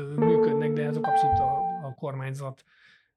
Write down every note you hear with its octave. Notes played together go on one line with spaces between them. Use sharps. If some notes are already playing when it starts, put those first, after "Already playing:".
A#3 A4
G5